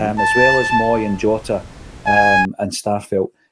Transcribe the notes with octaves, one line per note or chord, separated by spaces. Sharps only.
A5
G#5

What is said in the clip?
um, as well as Mooy and Jota um, and Starfelt,